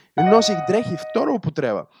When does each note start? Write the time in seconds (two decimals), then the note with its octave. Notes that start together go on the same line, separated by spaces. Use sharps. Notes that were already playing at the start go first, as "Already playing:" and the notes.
0.18 F#5
0.26 D#5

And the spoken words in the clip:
носих дрехи, втора употреба.